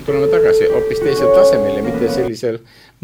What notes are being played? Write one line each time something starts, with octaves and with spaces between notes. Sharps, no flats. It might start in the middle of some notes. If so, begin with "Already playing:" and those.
A4
G4
F#4
C#4
A#3
B3
B3